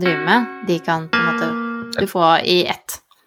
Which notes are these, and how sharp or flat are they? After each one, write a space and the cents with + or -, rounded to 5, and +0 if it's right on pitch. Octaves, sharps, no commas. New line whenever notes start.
C#4 -35 F#4 +0
A#3 +0 B4 +0 A5 -35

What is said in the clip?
å drive med, de kan på en måte du få i ett.